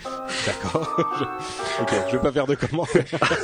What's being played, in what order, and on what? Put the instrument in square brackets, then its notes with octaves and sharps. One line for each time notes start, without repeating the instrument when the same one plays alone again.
[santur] C4 D#5
A#4
D#4 A4 D6
F#4 C5 C#6 E6
G4 A#4 E5
C#4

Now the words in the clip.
D'accord. Je... Ok, je vais pas faire de commentaires.